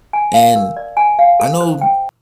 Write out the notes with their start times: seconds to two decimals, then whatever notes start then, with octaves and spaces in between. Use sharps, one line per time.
0.13 G#5
0.34 F5
0.56 A#4
0.77 D5
0.97 G#5
1.19 F5
1.40 A4
1.61 C5
1.81 G5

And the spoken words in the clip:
And I know